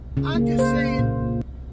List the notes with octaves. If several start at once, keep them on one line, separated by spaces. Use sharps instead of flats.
C#3
A#3
C5
A#2